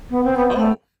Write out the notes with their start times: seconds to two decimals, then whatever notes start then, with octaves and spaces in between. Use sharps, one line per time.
0.10 B3
0.24 C4
0.37 B3
0.55 A3